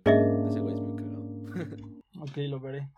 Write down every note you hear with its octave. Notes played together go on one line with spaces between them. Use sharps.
G#2 A#3 C#4 D4 G#4 D#5 E5